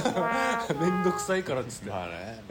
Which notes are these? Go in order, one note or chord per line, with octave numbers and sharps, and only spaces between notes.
A#3
G#4